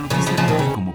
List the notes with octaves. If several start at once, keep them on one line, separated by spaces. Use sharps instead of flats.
C#3 F3
C#3 F3
C#3 F3
C3 D#3
C#3